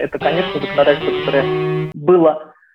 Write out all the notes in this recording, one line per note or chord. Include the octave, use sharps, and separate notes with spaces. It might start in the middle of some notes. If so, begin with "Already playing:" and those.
F3 G4
F#3
G3
G3
D#3
D3
D#3
D#3 F#4
D3
D#3
F#4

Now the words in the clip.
Это, конечно, законодательство, которое было